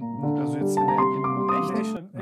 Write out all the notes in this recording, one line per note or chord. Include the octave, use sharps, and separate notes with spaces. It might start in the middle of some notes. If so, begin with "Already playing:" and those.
Already playing: A#2 A#5
D3
G3
A5
A#5
C3 C6
D6
G3
D#6
A3